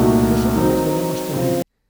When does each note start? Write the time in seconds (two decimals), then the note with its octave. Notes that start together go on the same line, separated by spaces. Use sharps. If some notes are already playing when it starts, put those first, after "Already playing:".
Already playing: C2 A#2 A3 D#4 F#4
0.55 D#3 F#3 C4 D#4
1.34 C#3 F3 C4